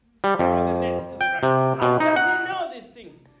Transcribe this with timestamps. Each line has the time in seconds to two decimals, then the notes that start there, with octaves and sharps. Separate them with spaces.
0.24 G3
0.39 F2
1.21 G5
1.43 C3
1.82 B2
2.00 D#4
2.16 F#5